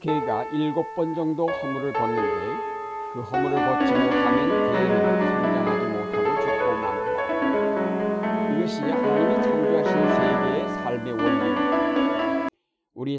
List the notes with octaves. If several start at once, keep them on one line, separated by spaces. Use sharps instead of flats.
A4
C#5
A4
G#4
F#4
D4
C#4
B3
C#4
D4
B3
G#3
F#3
G#3
F#3
D4
E4
G#4
G#4
A4
C#5
C#5
B4
A4
B4
C#5
E4
C#4
G#3
F#3
G#3
A3
C#4
B3
G#3
A3
B3
B3
G#3
F#3
G#3
D4
E4
D4
D4
C#4
B3
D4
E4
C#4
E4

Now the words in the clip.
개가 일곱 번 정도 허물을 벗는데 그 허물을 벗지 못하면 개는 성장하지 못하고 죽고 맙니다. 이것이 하나님이 창조하신 세계의 삶의 원리입니다. 우리